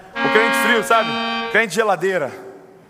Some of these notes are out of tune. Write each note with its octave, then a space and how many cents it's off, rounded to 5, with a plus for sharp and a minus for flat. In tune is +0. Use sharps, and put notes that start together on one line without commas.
A#3 +0 C#4 -35
A#3 -20 G5 +0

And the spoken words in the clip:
O crente frio, sabe? Crente geladeira.